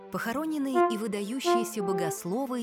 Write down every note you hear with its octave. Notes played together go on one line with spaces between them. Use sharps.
F4
F4
G4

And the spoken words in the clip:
похоронены и выдающиеся богословы